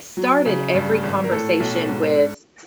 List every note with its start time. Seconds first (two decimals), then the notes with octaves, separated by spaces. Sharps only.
0.17 F#3
0.46 C#3
0.75 G2
1.03 G#1
1.24 A#4
1.32 A2 A4
1.60 B1
1.89 G#2